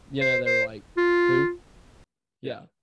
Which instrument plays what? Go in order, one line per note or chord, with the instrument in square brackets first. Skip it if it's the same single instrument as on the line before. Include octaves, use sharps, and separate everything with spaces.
[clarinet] C5
C5
F4